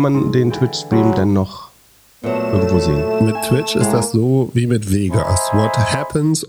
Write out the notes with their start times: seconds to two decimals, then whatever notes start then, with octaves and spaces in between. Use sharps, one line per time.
0.14 G#2
0.50 D3 E3 G5
0.92 C#3 F#3 G#3 B4
2.24 A#2 F#3 A3 B3 E7
2.60 A4
3.35 G#5
3.81 A2 G#3 A#3
5.11 C5 D#5 E5 G#5 A#5 B5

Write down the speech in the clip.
man den Twitch-Stream denn noch irgendwo sehen. Mit Twitch ist das so wie mit Vegas. What happens